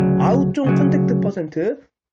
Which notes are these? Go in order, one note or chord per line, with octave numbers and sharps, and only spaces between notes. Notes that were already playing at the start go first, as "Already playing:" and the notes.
Already playing: D2 C#3 F#3
D2 C#3 F#3